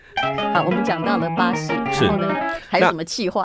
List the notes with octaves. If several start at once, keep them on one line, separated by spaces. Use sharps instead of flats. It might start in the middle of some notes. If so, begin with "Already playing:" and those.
G5
C#3 E5
G#3 C#4 D#5
D#3 C#5
A#3 C#4 B4
E3 B4
A#3 C#4
E3
A#3 C#4
D#3 A#4
A#3 C#4 A#4
C#3 G4
E3 G3
G3
D#4
C#4
E4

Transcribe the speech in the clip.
好，我们讲到了巴士，然后呢，还有什么计划？